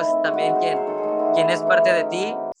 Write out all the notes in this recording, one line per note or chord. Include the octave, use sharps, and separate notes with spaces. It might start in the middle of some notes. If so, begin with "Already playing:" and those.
Already playing: D#3 A3 E4
C4
G#3 F#4
F#4
C#4 G#4
C#4 C5
F#3 C#5
C5
D#3 A4
G#4
A3 F#4
E3 E4
D#4
E3 E4
E3 D#4
C#4
F#3
E3
C4